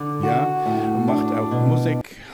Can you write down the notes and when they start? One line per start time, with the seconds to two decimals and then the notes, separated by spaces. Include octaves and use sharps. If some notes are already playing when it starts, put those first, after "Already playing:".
Already playing: D3
0.23 F#4
0.66 A2
1.08 D4
1.51 B2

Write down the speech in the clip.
Ja, macht auch Musik